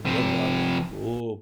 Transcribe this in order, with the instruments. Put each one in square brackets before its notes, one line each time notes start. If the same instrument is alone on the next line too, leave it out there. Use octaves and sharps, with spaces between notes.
[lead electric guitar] C3 F3